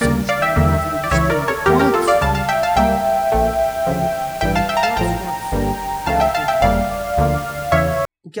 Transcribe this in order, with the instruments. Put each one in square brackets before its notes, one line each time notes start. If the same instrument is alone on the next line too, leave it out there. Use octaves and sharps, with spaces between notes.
[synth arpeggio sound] D2 C#3 G3 A#3 A#4 D5
D5 F5
E5 G5
E2 D3 G3 A#3
D5
C#2 C#3 E3 C#5 E5
A#4 D5
A4 C#5
F2 E3 A3 G4 A#4
G4 A#4
F4 A4
D5 F5
C#2 C#3 G3 F5 A5
F5 A5
E5 G5
F5 A5
C#2 C#3 G3 A#3 E5 G5
A#1 A#2 A3
D2 C#3 F3
A1 G2 E3 G3 E5 G5
F5 A5
E5 G5
A#5
F5 A5
A1 A2 F3 G5 A#5
G1 G2 D3 G3 A#3
C#2 C#3 F3 A3 F5 A5
E5 G5
F5 A5
E5 G5
G1 F2 C#3 G3 A#3 D5 F5
D2 D3 F3 A#3
E2 C#3 E3 C#5 E5